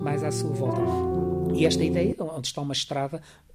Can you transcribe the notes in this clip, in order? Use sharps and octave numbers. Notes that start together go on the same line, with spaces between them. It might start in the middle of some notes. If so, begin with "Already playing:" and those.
Already playing: A#2 F#3 G4
A#2
F#3
E4
F4
F2 F#4
D3 F3
F2
D3 F3